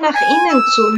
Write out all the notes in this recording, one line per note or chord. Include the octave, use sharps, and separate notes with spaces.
G#5
E6